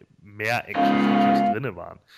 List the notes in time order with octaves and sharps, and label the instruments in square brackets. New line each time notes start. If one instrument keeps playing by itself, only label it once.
[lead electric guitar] C#3 D#4 [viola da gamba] G#3 B3 F4 [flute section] F5